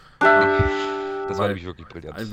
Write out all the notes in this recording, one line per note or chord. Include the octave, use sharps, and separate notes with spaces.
D4 G4 E5